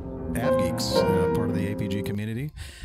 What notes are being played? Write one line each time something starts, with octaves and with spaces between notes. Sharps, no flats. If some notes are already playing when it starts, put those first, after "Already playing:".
Already playing: F1 C3
E2
A#2 C5
C2
C5
E3 A#4
E2
F2
G3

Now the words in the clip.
AvGeeks, uh, part of the APG community,